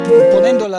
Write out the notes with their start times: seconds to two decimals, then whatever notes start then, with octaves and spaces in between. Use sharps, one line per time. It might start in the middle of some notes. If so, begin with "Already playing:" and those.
Already playing: F3 A#3 C#4 F4
0.09 A#4
0.20 C5